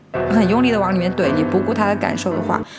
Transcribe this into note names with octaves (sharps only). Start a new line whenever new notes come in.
E2 B2 F#3 B3 C5 E5
G2 E3 B3 C5 E5
G2 D#3 A3